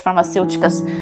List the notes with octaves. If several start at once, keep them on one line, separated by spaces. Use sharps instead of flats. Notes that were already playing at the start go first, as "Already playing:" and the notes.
E3
E3
F#3